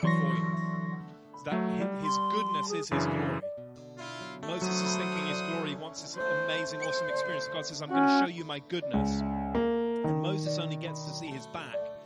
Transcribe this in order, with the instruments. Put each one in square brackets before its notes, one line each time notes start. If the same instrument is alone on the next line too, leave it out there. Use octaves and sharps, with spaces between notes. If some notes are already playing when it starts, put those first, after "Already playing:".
[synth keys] E3 F#3 C6 C#6 A#6
[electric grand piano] F#3 A3
G3
[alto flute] C6
G#4
[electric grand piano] F#2 C#3 E3 [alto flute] D4
[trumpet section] E4 F4
[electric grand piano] F#3 [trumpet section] C5 F#5 D#6
[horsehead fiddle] C5
C5
[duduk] C#4 [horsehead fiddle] F#4
[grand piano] C#2
A#3
D#3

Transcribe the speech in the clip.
before you that his goodness is his glory. Moses is thinking his glory wants this amazing, awesome experience. God says, I'm going to show you my goodness. And Moses only gets to see his back,